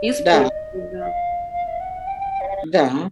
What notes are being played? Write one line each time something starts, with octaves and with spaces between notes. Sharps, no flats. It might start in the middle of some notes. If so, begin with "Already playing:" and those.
Already playing: D5
D#5
F5
F5
E5
F#5
F#5
G5
G5
G5
C#5
D5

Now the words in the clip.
Используют, да. Да.